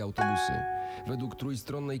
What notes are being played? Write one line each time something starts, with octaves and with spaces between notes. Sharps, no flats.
F#4 G#5